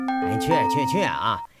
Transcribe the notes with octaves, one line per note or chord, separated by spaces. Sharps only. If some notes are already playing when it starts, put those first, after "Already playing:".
Already playing: C4
G5
A4
C4 A#5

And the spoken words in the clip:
哎，去去去啊！